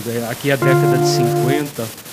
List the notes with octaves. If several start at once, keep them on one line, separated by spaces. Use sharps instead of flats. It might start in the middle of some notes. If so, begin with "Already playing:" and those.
D3 F4 F5